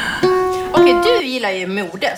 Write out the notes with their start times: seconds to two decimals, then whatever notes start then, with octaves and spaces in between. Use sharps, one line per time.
0.23 F#4
0.77 F4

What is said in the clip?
Okej, du gillar ju mode.